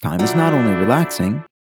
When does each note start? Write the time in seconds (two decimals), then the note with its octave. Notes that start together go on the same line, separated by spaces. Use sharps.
0.19 F#3 A3 D4 E4 F4 D5 F#5 G5